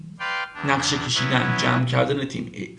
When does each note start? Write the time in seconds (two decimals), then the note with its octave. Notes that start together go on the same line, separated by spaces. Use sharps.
0.20 B4 D5 F5 G5 C6
0.54 E2 D4
1.14 F#3 B3 C#4 E4